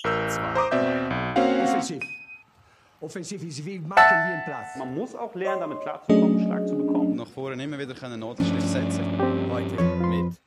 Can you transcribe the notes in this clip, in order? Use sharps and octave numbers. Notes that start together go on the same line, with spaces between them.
A1 A#4 E6 G6
C5 A#5 D6 D#6
B2 C4 D5 E5 G6
B1
A#3 C4 C#4 F#4 F5 F#5
D#7
E5 F#5 A5 E6
C#5 D#5 C6
F#3 A3 C#4 D4 G#4 D#5
G2 F3 A3 C#4 D4
C4 G4
F2 F3 B4 C#5
F4 C6